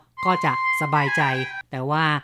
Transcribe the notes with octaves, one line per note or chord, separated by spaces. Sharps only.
C6
B5
G#5
G5
G5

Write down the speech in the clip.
ก็จะสบายใจแต่ว่า